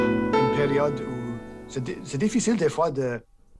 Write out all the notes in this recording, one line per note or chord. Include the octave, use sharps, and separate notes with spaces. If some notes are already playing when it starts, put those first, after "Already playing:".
Already playing: B1 A2 F#3 B3 D4 B4
A4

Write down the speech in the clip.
une période où c'est difficile des fois de,